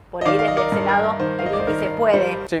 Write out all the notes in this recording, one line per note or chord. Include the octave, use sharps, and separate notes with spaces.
D#5
D#3 D5 F5
F5
D#5
A#4 D5
G2
A#4
D#3 C5
F5
D#5
D5
C5
D#3 A#4
G3 C5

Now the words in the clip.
por ahí desde ese lado el índice puede